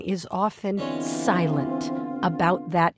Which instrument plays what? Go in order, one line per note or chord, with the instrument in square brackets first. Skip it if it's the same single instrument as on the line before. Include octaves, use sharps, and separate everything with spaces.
[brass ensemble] D3 B3 F4 [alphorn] E3 [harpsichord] G3 G#3 C#5 [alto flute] C4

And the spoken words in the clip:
is often silent about that